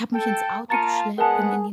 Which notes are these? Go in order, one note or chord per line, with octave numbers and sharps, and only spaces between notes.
A4 G5
A#3 F4 A5 A#5 A6 C#7 D#7
G#3 B3 G#4 A#4 F#5 A5